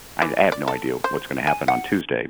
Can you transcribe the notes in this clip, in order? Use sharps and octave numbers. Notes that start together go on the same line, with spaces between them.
E3
D5
A4
C5
G#5
F#5